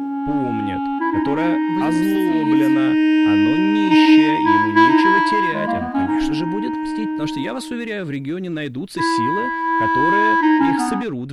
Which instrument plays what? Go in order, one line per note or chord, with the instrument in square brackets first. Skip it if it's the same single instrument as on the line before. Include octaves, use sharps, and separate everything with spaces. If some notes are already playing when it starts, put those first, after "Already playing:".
Already playing: [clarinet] C#4
E4
D#4
C#4
D#4
D#4
D#4
D#4
E4
E4
D#4
E4
G#3
A#3
B3
C#4
D#4
E4
D#4
C#4
B3